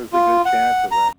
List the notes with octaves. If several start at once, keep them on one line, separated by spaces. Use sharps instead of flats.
F4
F#5
A#5